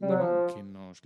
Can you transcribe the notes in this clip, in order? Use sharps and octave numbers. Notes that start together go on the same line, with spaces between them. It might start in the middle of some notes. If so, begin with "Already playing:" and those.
G3
F#3
F3